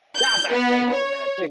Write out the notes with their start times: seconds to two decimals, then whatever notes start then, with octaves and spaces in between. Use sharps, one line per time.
0.15 G6
0.50 B3
0.92 C#5